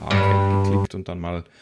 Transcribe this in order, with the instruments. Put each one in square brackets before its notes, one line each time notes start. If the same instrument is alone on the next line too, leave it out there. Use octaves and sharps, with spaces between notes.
[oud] G2